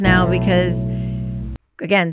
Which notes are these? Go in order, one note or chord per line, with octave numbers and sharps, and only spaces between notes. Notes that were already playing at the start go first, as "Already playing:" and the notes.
B1 A2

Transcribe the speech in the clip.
now because again